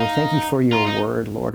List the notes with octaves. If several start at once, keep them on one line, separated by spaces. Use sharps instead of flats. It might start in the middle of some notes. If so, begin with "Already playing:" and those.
Already playing: D#4 F5
F4 A#5
D#4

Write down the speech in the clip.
We thank you for your word, Lord.